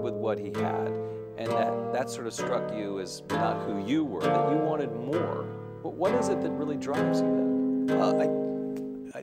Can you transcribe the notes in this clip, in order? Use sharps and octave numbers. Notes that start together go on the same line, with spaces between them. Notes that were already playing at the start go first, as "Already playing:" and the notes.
Already playing: A2 F3 G#3
A2 F3 A3
A#2 G3 A#3
D3 F#3 B3 D#4
G2 E3 A3 D4 F4
D3 F3 A#3 D4 F4
A2 F#3 B3
G2 D3 F#3 A3 C4
C3 E3 G#3 C4
D#3 G#3 C4